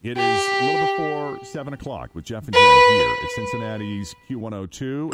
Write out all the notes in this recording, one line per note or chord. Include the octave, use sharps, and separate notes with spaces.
G4
B4